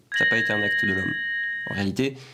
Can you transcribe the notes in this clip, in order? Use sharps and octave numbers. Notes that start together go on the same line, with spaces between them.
G#6 A#6 F#7